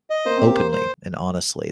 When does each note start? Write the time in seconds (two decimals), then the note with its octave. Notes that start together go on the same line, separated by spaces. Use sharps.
0.10 D#5
0.25 A#3 C5
0.37 C4 G4
0.50 A#3
0.56 C5
0.71 C5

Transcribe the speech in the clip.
openly and honestly.